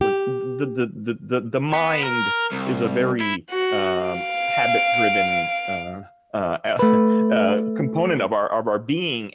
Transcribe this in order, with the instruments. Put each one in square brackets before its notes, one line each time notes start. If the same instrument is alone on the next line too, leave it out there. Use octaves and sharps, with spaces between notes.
[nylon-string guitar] G4
[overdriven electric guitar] B3
A#4
C2
E4
[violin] F#4
F5 D7
[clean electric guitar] A3 B4